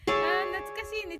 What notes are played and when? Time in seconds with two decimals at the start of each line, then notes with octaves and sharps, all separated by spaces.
0.07 G#4 C#5 D5 E5